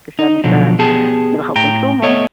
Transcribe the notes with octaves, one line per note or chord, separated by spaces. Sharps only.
D#4
B2 D3 F3 F#3
B3 G4 G#4 A5
A2 G5 A#5
A3 B3 A4 C#5 D#5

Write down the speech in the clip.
que sean estas de bajo consumo,